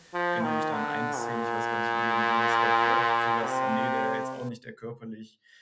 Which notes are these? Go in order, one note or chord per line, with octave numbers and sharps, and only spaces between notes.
F3
D#3
D3
A#2
C3